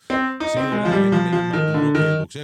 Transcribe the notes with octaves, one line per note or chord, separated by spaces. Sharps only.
C4
D#4
C4
G#3
F3
G3
F3
F3
D#3
D3
D#3